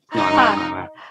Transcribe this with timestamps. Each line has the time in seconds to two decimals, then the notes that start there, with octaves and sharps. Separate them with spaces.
0.15 D#4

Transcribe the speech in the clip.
น้อยมากน้อยมาก